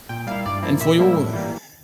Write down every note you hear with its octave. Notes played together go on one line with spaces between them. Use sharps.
A#2 G5
G3 A#3 E4 F5
G2 D5
F3 A#3 E4
A#2 E5
G3 A#3 E4
A2
E3 G3 A#3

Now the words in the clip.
En får jo eh,